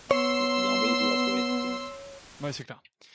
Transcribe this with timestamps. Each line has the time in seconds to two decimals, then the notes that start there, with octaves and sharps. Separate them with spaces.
0.11 B3 C#5 C6 E6